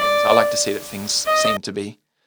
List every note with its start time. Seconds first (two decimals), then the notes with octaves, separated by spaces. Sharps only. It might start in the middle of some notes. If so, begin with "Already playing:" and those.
Already playing: D5
1.25 D#5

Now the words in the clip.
things. I like to see that things seem to be